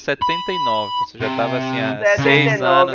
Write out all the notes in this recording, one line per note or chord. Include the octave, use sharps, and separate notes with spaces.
B5
C3
C#3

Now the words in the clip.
em 79, então você já tava assim há 6 anos